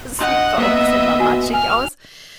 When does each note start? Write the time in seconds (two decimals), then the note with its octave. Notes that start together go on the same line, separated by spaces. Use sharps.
0.19 D4 D#5 F#5 C6
0.58 A#3 B3 D#5 E5
1.20 F#4 G#5
1.54 G#5 F6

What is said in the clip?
es sieht bei uns immer matschig aus.